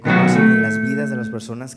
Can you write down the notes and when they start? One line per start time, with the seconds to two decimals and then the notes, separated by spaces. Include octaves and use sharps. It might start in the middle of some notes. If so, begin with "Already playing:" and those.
0.05 B2 D#3 F#3 F#4
0.35 A3